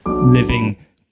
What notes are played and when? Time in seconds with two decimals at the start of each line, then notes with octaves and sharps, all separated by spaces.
0.06 B1 B2 F#3 D4 D6
0.49 B2 F#3 D4 B5